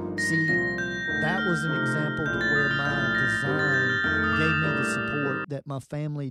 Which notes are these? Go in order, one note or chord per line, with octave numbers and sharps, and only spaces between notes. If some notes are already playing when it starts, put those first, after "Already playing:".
Already playing: G1 G2 F3 A#3 D#4
A#6
A#6
C2 A#2 F3 C4 F4 A#6
G6
D2 D3 A3 D#4 A#4
F6
C3 F3 A3 C4 D#4
A#1 A2 F3 G6
A6
D#6
F6
A#1 A2 F3 G6
A#6
G2 D#3 G3 C4 G4
A6
G6
F6
F2 D#3 A3 F6
D#6
D6
A2 G3 A#3 D4
D#3 G3 C4